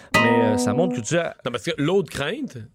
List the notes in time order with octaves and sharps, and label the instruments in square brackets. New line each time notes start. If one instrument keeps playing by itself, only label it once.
[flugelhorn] B3 [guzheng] D#5 A#5 B5